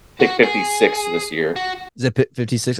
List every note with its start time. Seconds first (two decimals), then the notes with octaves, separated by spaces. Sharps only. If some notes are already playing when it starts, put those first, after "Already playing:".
0.20 F#4
0.43 G#4
1.56 F#4